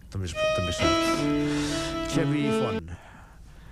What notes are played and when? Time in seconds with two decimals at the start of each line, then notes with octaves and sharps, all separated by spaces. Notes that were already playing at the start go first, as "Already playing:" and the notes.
0.35 D#5
0.79 E4
1.18 D3
1.71 E4
2.12 C#3
2.43 A3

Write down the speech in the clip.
També és, també és cert. Xavi Font